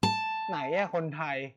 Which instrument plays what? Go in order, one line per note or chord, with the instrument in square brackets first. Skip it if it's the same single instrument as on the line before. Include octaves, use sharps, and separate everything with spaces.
[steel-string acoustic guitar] A5